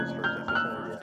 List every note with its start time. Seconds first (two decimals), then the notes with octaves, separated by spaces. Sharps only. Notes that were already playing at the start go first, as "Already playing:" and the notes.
Already playing: C#3 F3 A3 C4 F#6 G#6
0.24 F6 G6
0.48 F6
0.55 E6 F#6